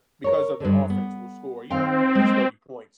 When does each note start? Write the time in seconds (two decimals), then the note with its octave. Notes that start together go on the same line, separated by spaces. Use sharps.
0.24 A#4 C#5
0.60 G2 D3
0.90 B3
1.71 D#3 C4 F5 G5
2.15 G#3 A#3